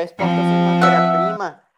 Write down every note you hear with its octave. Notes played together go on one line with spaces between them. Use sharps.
F3 C4
E5 F#5